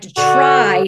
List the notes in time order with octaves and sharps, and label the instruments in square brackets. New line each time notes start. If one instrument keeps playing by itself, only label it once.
[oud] D3 [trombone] F#4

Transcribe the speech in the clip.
to try